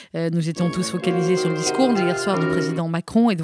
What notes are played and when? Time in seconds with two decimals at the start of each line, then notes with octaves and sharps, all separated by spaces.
0.56 A1 C#5
1.02 F#3 A#3 C5
1.36 D#3
1.66 C3 F#5
1.95 F4 G5
2.33 D#3 E3 C#4 F#4 A#4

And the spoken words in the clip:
euh, nous étions tous focalisés sur le discours d'hier soir du président Macron et de